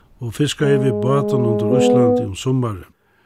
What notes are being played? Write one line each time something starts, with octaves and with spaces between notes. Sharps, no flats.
G#3
B3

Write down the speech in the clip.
og fiska i vi baten under Island i om sommaren.